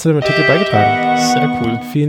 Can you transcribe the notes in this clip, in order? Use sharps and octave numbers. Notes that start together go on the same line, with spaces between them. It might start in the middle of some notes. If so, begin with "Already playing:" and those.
G4 D#5 E5
D#3 B3 F#5 C#6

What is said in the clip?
zu dem Artikel beigetragen. sehr cool. Vielen